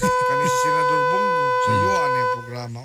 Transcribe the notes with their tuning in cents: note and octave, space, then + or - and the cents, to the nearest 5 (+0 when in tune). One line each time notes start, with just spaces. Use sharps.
B4 +30